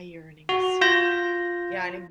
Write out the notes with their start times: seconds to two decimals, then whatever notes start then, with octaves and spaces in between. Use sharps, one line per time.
0.49 F#4
0.81 F4 G6 A#6